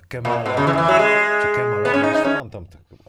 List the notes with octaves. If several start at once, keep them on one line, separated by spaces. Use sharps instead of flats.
A#2
B2
C#3
E3
D#3
E3
F#3
G#3
B3
C#4
D#4
D#4
C#4